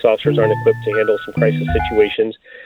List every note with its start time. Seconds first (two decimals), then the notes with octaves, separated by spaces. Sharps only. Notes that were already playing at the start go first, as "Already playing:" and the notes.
0.25 D3 D4 F4
0.42 A#2 A5 A6
0.92 E6 F#6
1.37 D#3 B3 D7
1.67 A#1 E2 F5 F#6 A6
1.79 F#5 G#5 F#6 C7 D7